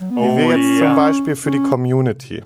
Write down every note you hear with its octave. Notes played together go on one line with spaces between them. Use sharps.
F#3
B3
A3
B3
C#4
C#4